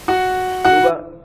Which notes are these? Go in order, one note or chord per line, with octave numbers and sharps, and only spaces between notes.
F#4 F#5
F#4 F#5